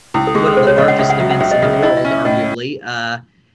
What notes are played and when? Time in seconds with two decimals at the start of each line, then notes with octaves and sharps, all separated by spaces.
0.14 C#2 E4
0.27 A4
0.35 G#3 G#4
0.46 A4
0.57 C#2 C5
0.67 C#5
0.78 C#3 D#5
0.88 F#5
0.99 C#2 E5
1.10 F#5
1.19 F#3 E5
1.31 F#5
1.40 C#2 E5
1.51 D#5
1.62 C#3 E5
1.73 E5
1.83 E4 D#5
1.97 E5
2.05 C#4
2.11 E5
2.25 A2 D#5